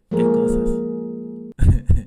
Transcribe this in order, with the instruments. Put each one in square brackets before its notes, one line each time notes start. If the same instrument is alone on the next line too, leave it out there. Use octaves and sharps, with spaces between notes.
[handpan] F3 G#3 A#3 G#4 A#4